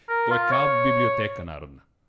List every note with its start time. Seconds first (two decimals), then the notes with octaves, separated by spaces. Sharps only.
0.09 A#4
0.31 F4
0.52 C#5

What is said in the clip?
To je kao biblioteka narodna.